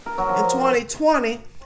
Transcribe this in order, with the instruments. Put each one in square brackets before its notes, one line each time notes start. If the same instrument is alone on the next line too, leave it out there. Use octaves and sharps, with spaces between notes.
[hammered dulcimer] A#4
F#3
F3